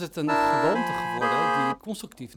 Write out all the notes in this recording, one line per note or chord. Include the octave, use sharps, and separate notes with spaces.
D4 E4 A#4 A5 E6
F3 C5 G#5 B5
A#3 G#4 C5 G#5 B5 G6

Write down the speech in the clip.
het een gewoonte geworden die ik constructief